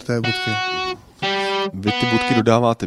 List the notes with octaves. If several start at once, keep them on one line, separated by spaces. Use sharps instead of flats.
F#4
G3 G4
B3